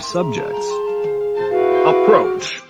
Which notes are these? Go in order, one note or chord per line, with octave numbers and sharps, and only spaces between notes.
G#4
E4 F#4 B4 F5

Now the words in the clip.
subjects. Approach,